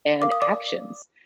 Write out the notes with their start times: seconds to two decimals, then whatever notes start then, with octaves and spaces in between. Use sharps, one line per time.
0.22 A#4 F5 D6
0.32 D#6
0.42 D5 D6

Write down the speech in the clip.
and actions